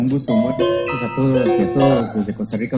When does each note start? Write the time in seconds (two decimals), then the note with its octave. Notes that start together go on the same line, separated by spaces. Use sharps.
0.28 D#5 E5 B5
0.59 F4 B4 C#5 C6 G7
0.86 A#5 D#6 E6 B6 D#7 E7
1.34 B4 C5
1.46 F4 F#5
1.80 C5 C#5 E5 F#5 B5 C#6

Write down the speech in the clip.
Un gusto, un buenas noches a todos y a todos desde Costa Rica.